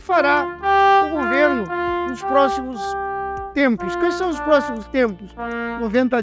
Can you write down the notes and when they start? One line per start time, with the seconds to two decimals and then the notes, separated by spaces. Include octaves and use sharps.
0.11 F4
0.63 G4
1.16 F4
1.69 F4
2.22 G4
2.75 G4
3.79 F4
4.33 D4
5.38 A#3